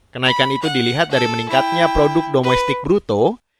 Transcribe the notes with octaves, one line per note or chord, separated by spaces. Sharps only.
B5
F#5
A4
E4 G5
B4